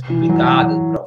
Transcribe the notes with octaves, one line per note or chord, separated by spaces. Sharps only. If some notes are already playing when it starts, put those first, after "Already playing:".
E3
F#3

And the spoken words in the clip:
complicada, prova